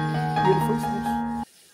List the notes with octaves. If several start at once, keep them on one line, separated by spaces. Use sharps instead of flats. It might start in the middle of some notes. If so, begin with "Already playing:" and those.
Already playing: D#3 A#3 G#5
D#3 F#5
D#3 G#5
A#5
G#5
A#3 A#5
A#3 G#5
A#3 G#5